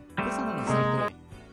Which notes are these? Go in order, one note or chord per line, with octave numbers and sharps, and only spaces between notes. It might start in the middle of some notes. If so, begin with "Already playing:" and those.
G3 A3 C4
C3 G#3 A#3 A#5